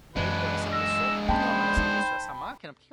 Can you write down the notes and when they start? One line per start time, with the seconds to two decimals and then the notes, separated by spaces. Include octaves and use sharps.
0.16 F#2 E3 G#3 D4 B4
0.73 E6 A#6
1.29 A#3 C#4 C5 G5 A5 B5
1.77 D#4